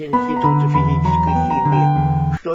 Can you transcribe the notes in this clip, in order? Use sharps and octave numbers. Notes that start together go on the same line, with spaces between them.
B3 B5
A#5
D3 B5
E2 B5
F#3 A#5
G5
B3
A#5
D3
G5
E2